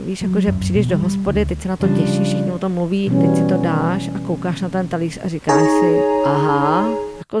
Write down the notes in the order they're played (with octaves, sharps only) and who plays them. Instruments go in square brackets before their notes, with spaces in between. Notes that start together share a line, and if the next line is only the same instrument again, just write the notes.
[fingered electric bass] F#3
F#2
F#2
B2
G3
G3
D2
[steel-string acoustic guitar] C#3 F3 G3 D4
[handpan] B2 E3 G3 B3 C#4
[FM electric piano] D#4 G#4 C#5 G#5 A#5